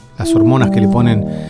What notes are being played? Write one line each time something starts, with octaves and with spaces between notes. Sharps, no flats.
E4
G3
D#2